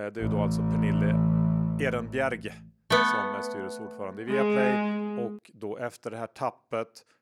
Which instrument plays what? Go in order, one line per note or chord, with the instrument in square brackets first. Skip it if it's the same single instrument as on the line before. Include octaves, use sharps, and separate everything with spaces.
[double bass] A1 E3
[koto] A3 B3
[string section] G#3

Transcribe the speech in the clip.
Eh, det är ju då alltså Pernille Ehrenbjerg som är styrelseordförande i Viaplay och då efter det här tappet